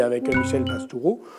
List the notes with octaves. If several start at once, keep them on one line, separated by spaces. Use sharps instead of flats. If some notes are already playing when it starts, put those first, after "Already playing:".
C4
F#2 B2 B5 F#6 C#7
F6 F#7